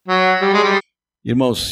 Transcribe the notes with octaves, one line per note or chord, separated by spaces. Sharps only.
F#3
G3
G#3
G3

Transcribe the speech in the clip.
Irmãos,